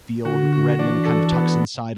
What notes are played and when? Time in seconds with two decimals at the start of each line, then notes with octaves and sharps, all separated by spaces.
0.25 D3 F#4
0.52 F#4
0.79 E3 D4
1.06 A4
1.32 B3